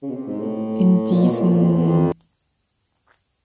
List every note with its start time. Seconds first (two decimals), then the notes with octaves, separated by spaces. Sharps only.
0.03 C#3
0.10 B2
0.15 C3
0.28 G#2
0.40 A2
1.13 A#2
1.23 B2
1.31 A#2
1.41 A2
1.50 A#2
1.62 F2
1.74 E2
1.87 F2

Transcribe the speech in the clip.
in diesen